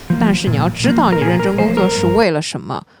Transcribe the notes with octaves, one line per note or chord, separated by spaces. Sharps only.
F3 A#3
A#2
F3 A#3
A#4
A#2 G#4
A#4
F3 A#3 C5
A#4
G2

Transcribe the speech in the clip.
但是你要知道，你认真工作是为了什么？